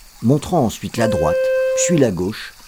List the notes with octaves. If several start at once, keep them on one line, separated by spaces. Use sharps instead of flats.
C5